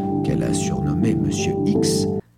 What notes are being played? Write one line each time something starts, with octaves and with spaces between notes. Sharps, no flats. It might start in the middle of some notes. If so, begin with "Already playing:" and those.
Already playing: A1 G2 G3 G4
D3
A1
G2
G3
D3
A1
G2
G3
D3
A1 A4
G2